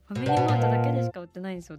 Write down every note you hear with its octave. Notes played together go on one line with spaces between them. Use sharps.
B2
C3 B4 D5 F#5 A5
B2
A#2
B4 D#5 F#5 A5
C5 F5